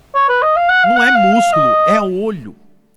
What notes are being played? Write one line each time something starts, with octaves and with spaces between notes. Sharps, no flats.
C#5
B4
D#5
F5
F#5
F5
F#5
F5
F5
D#5